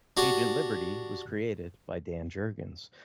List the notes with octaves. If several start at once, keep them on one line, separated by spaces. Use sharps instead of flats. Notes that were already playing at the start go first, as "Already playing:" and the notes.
D4 F#4 G4